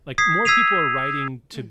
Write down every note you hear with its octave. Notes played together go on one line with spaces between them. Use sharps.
D#6 G#6 B6 C7
E6 G#6 B6 C7 D#7 F7